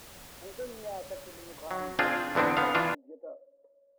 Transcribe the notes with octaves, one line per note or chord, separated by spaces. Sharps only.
F#3
C4 D4 F4 G#4
E2 D3 B3 C4 D4
B3 F5
E3 D4 F4